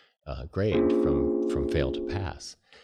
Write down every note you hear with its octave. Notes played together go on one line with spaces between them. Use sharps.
A#3 C#4 D4 F4 G#4 C5